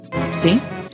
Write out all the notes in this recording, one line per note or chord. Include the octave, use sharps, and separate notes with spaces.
E2 C3 E3 G#3 C5
C#5
D#5
F#2 C#3 E3 G#3
F#3